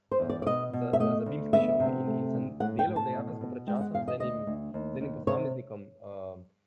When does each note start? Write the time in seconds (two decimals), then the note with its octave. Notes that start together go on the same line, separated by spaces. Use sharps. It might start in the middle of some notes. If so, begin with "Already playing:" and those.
0.11 C5
0.20 E2
0.30 D5
0.42 D5
0.46 B2 D#5
0.73 B2
0.93 E5
1.00 A3 D#5
1.26 D2
1.53 B3 E5
1.80 C3
2.07 A3
2.34 D2
2.60 A2 F#5
2.79 G5
2.87 A2
2.96 A5
3.13 B2
3.41 B2
3.67 G#3 G5
3.81 F#5
3.94 E2 F5
4.08 D#5
4.20 D2 D#5
4.47 D2
4.74 D#2
5.01 D#2
5.27 C3 C#5